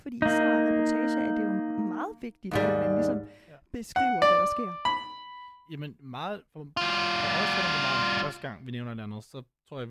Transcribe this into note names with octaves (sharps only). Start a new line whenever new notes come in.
A#3 D#4
D#2 G#2 G3
F#5
D5
B5
G3 F4